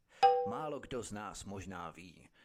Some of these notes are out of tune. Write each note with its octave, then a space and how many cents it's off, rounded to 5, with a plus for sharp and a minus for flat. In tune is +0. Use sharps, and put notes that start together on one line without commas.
B4 -10 G5 +0